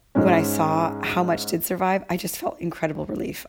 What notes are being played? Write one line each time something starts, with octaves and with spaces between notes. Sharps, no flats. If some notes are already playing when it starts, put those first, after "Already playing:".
G#2 G#3 C#4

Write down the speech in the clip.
when I saw how much did survive, I just felt incredible relief.